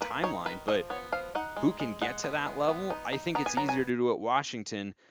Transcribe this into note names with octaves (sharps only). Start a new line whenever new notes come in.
A#3 B4
D#4 C#5
D#3 B4
F3 D#5
B3 C#5
F3 F5
D#4 F#5
G#3
G#3
G#3 F#5
B3
G#3
B3
D#4
D#4
B3 A#5
G#5
F#3 A#5
G#5